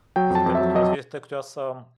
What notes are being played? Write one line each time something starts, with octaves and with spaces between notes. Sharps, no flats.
F#3 G5
F2 A5
F2
E5
F#3
F#3 D#5